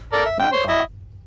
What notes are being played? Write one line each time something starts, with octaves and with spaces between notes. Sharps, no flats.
A4 A#4 D5
E5
G5
C5 C#5 C6
E4 D#5